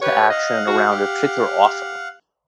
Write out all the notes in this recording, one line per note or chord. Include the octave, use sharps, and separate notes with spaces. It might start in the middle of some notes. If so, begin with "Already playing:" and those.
G4 B4 C#5
D#5 F5 F#5
F#4
G4